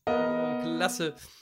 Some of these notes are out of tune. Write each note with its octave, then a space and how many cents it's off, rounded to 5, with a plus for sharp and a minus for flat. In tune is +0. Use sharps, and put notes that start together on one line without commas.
B3 -10 A#4 +0 D#5 +5